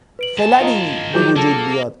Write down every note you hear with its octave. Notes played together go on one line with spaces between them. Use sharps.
B4 D7 F#7
D#3 G#5 A5
F4 D#5 F5 A#5
F3 F#3 G#4 D6 G6
A#3 A4